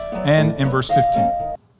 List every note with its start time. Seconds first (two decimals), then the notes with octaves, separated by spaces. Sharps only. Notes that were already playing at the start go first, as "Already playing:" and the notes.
Already playing: D5 E5
0.12 F#3 B3
0.37 A2
0.63 F#3 B3
0.89 D#3 D#5 F5
1.14 G3 A#3 C#4
1.39 D#3